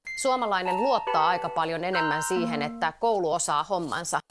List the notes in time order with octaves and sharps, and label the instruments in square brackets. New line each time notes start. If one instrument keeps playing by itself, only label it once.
[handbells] C7
A5 A#5
G4 B4 A5 B5 C#7
A#5 C6 E6 F#6 G6
A#3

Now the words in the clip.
suomalainen luottaa aika paljon enemmän siihen, että koulu osaa hommansa.